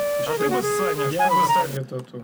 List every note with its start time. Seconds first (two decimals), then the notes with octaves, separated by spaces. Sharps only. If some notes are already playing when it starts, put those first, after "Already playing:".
Already playing: D5
0.27 A#4
0.38 G#4
0.50 F#4
0.62 G#4
0.97 G#4
1.19 G#5
1.30 B5
1.48 A#5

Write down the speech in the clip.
А ты бы, Саня, Я что бы Сталин...